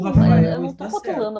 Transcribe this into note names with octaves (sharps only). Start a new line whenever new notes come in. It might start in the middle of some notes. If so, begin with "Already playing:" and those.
A2 E3 A3 D4